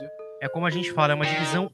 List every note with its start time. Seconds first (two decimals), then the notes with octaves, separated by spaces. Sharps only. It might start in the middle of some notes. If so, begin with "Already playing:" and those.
Already playing: A4 D#5
0.19 A4
0.45 C5
0.72 F4
0.99 D5
1.25 D#3 G5
1.52 A4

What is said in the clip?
viu? é como a gente fala, é uma divisão